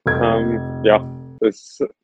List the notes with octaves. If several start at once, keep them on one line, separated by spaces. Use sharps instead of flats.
F1 G#6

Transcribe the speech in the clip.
Ähm, ja, das,